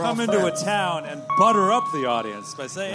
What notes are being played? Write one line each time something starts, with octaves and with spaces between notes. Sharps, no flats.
D#5
C#6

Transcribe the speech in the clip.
all come into a town and butter up the audience by saying,